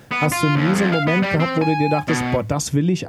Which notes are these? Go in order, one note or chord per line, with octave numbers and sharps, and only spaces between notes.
B3
F4
D#2
F2
F5
B3
G3
C4
G#5
B2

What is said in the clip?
Hast du nie so einen Moment gehabt, wo du dir dachtest, boah, das will ich